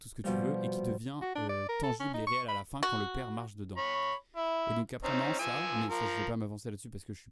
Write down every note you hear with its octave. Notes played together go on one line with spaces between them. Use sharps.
B2 F3 G3
F#4
D4
D5
A#4
A4
C#4
D#4
C#6
B5
F#4
C#5 B5
E4
C4 C#4 D#4
F3 G#5 E6
F3 A#4